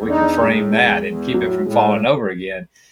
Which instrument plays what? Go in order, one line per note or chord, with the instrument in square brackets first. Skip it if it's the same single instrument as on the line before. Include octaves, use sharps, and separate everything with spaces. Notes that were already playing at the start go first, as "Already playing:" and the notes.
Already playing: [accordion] E2
[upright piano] D4 [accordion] D#4
[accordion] A2 [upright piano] G#3
[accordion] E2 [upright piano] G#3
[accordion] E2
[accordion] A2 [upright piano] F#3
[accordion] A2 [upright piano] G#3